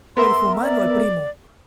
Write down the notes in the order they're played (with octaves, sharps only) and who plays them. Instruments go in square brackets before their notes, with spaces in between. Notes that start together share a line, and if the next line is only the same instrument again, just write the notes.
[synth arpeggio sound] B3 A#4 E5 [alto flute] C6
[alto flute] D5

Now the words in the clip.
perfumando al primo.